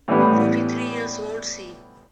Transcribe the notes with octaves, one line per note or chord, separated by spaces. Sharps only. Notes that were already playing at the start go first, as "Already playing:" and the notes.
A2 E3 G3 B3